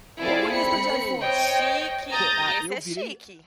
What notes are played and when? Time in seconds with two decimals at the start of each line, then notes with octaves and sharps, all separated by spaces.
0.21 C4 E4 G#4 A4 D5 F5
0.50 C4 B5 C#7
1.20 C5 C#5 D#5 G5
2.11 A#5 D#6 G6 A6 A#6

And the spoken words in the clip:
E aí, Comunista o de meu- iPhone. Chique. Co- ah, Esse eu é virei chique.